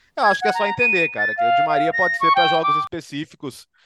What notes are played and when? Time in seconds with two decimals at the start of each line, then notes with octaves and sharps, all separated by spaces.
0.24 G#6
0.42 F#5
0.54 A#5
0.79 D#7
1.18 A6
1.38 F5
1.69 F5
1.93 A#6
2.20 C#6
2.35 G5
2.63 D6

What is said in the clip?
eu acho que é só entender, cara, que o Di Maria pode ser para jogos específicos.